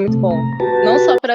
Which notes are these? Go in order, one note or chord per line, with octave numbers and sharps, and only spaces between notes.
C3 A3
A#5
F#4 G4 B4 A5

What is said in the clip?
muito bom. Não só para